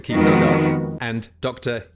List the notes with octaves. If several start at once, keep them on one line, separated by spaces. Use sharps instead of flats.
F2 D#3 G#3 B3 F#4